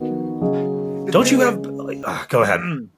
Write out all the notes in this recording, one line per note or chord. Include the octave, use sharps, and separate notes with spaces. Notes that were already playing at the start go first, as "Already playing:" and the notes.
Already playing: D#3 B3 F#4
C#3 F#3 C#4 G#4 D#5
C#3 G#3 C#4 G#4 B4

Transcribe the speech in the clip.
The Don't you have? Like, ah, go ahead.